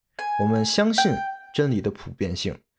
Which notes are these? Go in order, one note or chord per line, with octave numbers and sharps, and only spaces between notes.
G#5
G5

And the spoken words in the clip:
我们相信真理的普遍性，